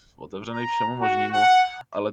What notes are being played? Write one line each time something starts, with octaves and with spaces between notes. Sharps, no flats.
A#5
F#4
F#5